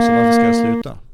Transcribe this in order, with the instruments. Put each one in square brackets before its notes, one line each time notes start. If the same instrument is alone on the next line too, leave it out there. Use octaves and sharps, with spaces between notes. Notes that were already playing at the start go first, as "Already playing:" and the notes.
Already playing: [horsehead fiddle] A#3